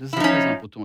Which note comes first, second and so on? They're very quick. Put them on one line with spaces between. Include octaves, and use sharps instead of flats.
E4 F3 D#4 C#4